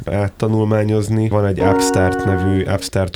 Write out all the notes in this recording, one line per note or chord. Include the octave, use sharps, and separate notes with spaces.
C#4 F#4 A#4